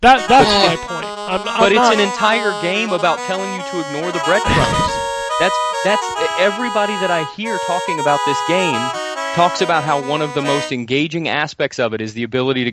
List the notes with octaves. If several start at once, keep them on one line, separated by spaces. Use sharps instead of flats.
D#4 F#4
E4 G#4
F#4 A#4
G#4 B4
D#4 F#4
B3
A#3
G#3
G#3
G#3
A#3
B3
A#3
D#4
C#4
A#3
B3
A#3
G#3
F#3
G#3
G#3
A#3
B3
C#4
B3
C#4
B3 D#4
C#4 E4
E4 G#4
F#4 A#4
G#4 B4
A#4 C#5
B4 D#5
A#4 C#5
B4 D#5
A#4 C#5
G#4 B4
F#4 A#4
E4 G#4
G#4 B4
A#4 C#5
B4
A#4
G#4 B4
B4
A#4
E4 G#4
D#4 F#4
C#4 E4
B3 D#4
B3 D#4
B3
B3
C#4
B3 D#4